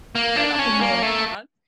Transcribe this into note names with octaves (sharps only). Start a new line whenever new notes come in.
A#3
D4
C#4
A#3
A3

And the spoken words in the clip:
Te sale la hamburguesa normal